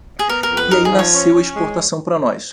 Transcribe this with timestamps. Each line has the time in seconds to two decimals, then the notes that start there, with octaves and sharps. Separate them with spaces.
0.19 G#4
0.29 B3 A#4
0.43 A#4
0.50 F2
0.57 B4
0.71 D#4 A#4
0.85 G#4
0.92 F3
0.99 C#5
1.13 C#4
1.35 C#4
1.56 G#3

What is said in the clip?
E aí nasceu a exportação para nós.